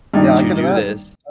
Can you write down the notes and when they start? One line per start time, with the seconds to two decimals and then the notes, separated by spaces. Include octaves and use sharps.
0.14 G2 D#3 A#3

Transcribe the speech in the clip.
Yeah, I can do imagine. this.